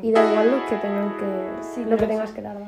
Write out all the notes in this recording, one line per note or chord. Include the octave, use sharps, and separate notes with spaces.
E4 F#4 G#4 A4 D#5 E5